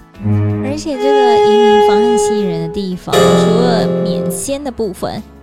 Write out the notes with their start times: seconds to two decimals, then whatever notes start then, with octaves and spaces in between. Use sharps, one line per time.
0.21 G#2
0.96 G#4 G#5
3.13 F2 C3 G#4 D5 D6